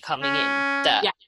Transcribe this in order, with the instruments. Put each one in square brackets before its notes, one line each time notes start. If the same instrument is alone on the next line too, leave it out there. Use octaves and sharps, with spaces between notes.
[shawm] C#4